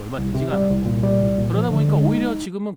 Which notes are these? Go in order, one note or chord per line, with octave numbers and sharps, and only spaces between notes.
C2
C3
G3
C2
A#2
G3
C2
A#2
F3
D3
G#3
D#4